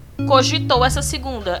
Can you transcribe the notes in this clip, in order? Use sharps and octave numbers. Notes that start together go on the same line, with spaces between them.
A2 C#4
C#2 D3